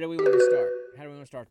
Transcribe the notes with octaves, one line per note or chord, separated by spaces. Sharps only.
G4
B4
F#4
B4